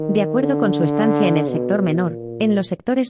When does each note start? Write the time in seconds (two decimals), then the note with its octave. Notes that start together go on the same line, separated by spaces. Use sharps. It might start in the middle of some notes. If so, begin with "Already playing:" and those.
Already playing: D#3
0.41 D3
1.49 B2
2.03 A#2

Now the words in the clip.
de acuerdo con su estancia en el sector menor, en los sectores